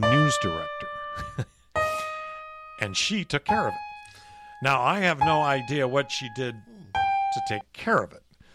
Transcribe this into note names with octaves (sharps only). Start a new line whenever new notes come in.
D5
D#5
G#5
G#5
G5